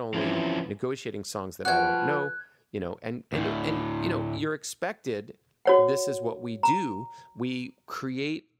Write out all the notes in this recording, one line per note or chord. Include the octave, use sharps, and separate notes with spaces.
E3 F3 C4 C#4
F3 F#4 B4 G5 F#6 G#6
D2 A2
F#4 C#5 F#5
A#5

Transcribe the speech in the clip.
only negotiating songs that I don't know, you know, and and and you know, you're expected this is what we do. We create